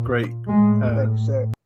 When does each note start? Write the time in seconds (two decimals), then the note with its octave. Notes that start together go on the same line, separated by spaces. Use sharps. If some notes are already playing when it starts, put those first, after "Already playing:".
Already playing: A#2
0.47 A2 G#3